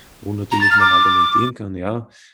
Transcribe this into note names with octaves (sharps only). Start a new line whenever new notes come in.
A#5
A6
F6
D6